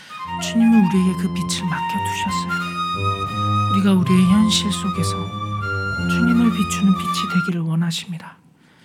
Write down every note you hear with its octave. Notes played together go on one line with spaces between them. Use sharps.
D#6
C6
F2 A#5
F5
D#5
G#5
G#5
A#5
F2 C6
A#5
C6
A#5
G2
F2 C6
F6
D#6
G2
G#2 D#6
C3
C6
D6
F2 C6
C6
D#6
D#6
G2 D6
G#2
G2 F6
F2
F6
D#6
D6
D#6
F2
D6
D6
D#6
F6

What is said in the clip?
주님은 우리에게 그 빛을 맡겨두셨어요. 우리가 우리의 현실 속에서 주님을 비추는 빛이 되기를 원하십니다.